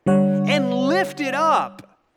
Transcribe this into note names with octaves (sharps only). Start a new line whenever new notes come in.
D3 G3 C#5 F#5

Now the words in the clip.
and lifted up.